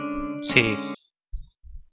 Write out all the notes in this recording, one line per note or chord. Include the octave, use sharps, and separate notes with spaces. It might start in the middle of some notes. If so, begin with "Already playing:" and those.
Already playing: D3 G#3 C#4 D4
D3 G#3 C#4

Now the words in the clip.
sí.